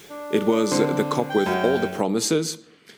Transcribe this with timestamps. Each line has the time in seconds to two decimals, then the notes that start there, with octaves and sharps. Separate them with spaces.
0.09 D4
0.71 D3 C4 C5
1.29 G5
1.46 F#2 F#4